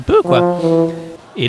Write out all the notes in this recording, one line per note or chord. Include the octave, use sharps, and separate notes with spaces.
F3
E3